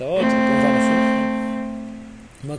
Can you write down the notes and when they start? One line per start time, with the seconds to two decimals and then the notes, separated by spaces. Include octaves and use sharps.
0.16 A3 C4